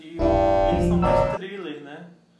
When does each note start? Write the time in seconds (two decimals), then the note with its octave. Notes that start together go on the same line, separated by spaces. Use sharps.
0.19 D1 G2 E4
0.72 D#1 A1 F3
1.02 B2 D3 F#3 D4 D5 E6